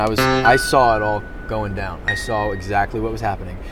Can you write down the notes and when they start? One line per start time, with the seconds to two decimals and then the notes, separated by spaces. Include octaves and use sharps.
0.18 C3
0.45 F#6
2.08 A#6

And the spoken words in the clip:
I was I saw it all going down. I saw exactly what was happening.